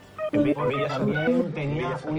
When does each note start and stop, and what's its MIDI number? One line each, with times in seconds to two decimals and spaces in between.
0.18 0.29 75
0.33 0.52 62
0.60 0.69 71
0.73 0.85 75
0.89 0.97 76
1.01 1.11 56
1.15 1.27 78
1.27 1.41 59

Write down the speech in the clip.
Y porque sana. también tenía sana.